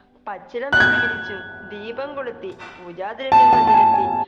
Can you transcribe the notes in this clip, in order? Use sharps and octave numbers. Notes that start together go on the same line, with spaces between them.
F#6
G#6
A5
A5
A5
G#5
G#5